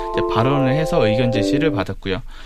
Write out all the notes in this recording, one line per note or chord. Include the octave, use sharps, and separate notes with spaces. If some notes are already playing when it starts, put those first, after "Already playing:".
Already playing: F4 A4 E5 A5 C6
F4 A4 E5 A5 C6
C5 E5 G5
C5 E5 G5
D4 G4 B4 D5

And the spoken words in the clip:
이제 발언을 해서 의견 제시를 받았고요.